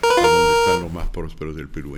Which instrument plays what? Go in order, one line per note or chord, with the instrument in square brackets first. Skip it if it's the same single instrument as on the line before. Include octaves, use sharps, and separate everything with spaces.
[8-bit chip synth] A#4
B4
F4
A#4